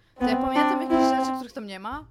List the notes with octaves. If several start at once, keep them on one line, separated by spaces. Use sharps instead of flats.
B3 C4
D4
C4 E4